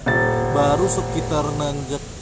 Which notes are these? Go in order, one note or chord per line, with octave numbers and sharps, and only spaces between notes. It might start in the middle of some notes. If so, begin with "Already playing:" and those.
D#1 A6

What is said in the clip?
baru sekitar nanjak